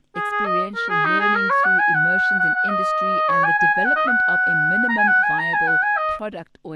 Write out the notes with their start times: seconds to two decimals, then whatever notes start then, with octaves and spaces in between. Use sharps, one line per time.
0.15 G#4
0.31 G#4
0.45 D#5
0.75 A#4
0.89 G#4
1.05 D#4
1.20 G#4
1.35 A#4
1.50 C#5
1.64 F#5
1.79 G#5
1.95 F#5
2.39 F#5
2.55 F#5
2.69 D#5
3.29 C#5
3.44 G#5
3.59 G#5
3.74 G#5
3.85 F#5
3.96 D#5
4.07 F#5
4.89 A#5
4.98 G#5
5.08 F#5
5.23 G#5
5.39 A#5
5.54 G#5
5.67 F#5
5.83 G#5
5.97 D#5